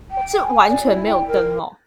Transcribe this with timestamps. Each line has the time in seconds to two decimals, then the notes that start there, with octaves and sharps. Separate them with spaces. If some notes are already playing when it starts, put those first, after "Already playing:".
0.11 G5
0.40 G#5
0.69 D5
0.85 E4
1.06 G5
1.27 A#4